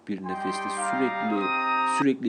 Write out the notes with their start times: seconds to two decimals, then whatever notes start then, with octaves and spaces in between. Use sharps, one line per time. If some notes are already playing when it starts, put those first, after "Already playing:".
0.25 G3 D#4 G4 G5 C6
0.77 F5 A#5
1.29 C4 D#4 G4 A#5 D#6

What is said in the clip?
bir nefeste sürekli sürekli